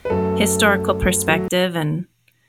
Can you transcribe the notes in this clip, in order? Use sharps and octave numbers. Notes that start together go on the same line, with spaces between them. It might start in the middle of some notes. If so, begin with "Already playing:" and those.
B4
F#2 F#3 A3 A4
F#3 A3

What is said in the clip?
historical perspective and